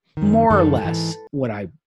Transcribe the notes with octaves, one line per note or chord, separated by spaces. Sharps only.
F#2 D#3
F#2 D#3 A4
G#2 E3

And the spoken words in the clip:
more or less what I